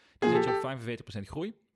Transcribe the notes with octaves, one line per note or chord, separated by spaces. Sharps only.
A#2 F3 G#4
G4 A4
G4 A4